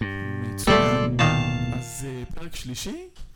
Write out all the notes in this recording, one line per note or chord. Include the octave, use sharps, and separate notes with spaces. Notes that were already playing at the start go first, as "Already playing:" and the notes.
G2
D1 B2 G3 A3 A#3 A4 D5 C6
A#2 D#3 F5 A5